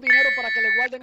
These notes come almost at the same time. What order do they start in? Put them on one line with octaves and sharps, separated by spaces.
C#7 A6 B6